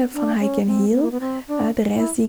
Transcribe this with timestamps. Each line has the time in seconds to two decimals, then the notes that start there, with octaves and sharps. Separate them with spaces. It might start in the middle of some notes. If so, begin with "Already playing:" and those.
0.13 D4
0.40 C#4
0.66 C4
0.94 B3
1.02 A#3
1.11 B3
1.20 C4
1.48 D4
1.95 E4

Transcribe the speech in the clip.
heb van Hike and Heal. De reis die